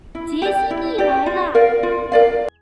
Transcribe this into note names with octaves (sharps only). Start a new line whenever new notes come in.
E4
G4 D5
E4
G4 D5
F4
A#4 D5 F5
F4
A#4 D5 F5